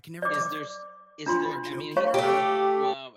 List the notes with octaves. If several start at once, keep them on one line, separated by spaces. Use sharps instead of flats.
D5 D6
D4 F4 C6
C#5 F5 C#6
A3 G4